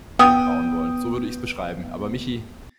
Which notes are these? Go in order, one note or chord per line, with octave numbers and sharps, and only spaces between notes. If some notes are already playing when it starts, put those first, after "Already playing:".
B3 G5 D#6